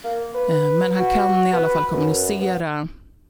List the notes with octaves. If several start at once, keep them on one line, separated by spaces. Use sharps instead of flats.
A#3
B4
F#4
B4
F#2
B3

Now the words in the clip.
Eh, men han kan i alla fall kommunicera